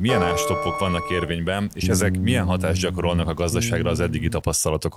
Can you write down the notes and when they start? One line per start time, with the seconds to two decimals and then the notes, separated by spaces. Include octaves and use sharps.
0.09 D3 D#3 C#6
1.83 F#2
3.52 A#2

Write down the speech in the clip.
milyen árstoppok vannak érvényben, és ezek milyen hatást gyakorolnak a gazdaságra az eddigi tapasztalatok